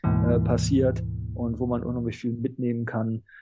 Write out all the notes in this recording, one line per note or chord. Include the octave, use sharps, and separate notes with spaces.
D2 G#2 B2 E3 A#3